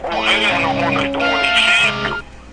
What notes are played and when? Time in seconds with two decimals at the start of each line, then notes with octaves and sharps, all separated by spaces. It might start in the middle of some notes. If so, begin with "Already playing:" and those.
0.12 A2 A3
0.50 C2 G#2 C#4
1.21 A3 F5
1.80 D2 C3 G#3 F6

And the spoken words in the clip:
governo do município